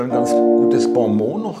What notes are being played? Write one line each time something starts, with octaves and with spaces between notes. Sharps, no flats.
A#2 D3 F4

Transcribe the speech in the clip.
ein ganz gutes Bonbon noch